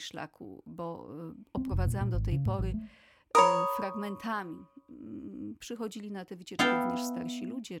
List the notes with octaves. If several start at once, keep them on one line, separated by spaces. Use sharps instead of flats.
C4
F1
A#2
A#2
G#1
C#3
A2
A1
A3
A#4 C#5 B5 D#6
B3 E4 F5 G5 A5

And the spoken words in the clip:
szlaku, bo e, oprowadzałam do tej pory fragmentami. Mm, przychodzili na te wycieczki również starsi ludzie,